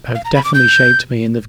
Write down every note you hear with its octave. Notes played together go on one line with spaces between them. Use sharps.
F5
A#5
B5
D6
G6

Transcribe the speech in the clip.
have definitely shaped me, and they've